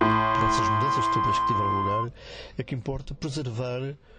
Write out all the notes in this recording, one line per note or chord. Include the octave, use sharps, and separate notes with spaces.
A2 C6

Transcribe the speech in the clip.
por essas mudanças todas que tiveram lugar, é que importa preservar